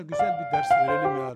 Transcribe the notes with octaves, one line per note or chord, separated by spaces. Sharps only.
D5
F5
G5
F5
C5
G4